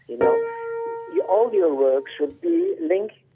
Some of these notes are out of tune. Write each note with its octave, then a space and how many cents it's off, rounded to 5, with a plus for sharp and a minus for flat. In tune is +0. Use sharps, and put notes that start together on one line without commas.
A#4 -20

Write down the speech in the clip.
You know, you, all your work should be linked